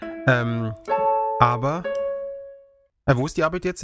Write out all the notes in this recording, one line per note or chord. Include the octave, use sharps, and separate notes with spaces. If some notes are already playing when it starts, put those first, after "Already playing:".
E4
A4 C#5 A5
C#5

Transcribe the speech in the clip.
Ähm, aber, äh, wo ist die Arbeit jetzt?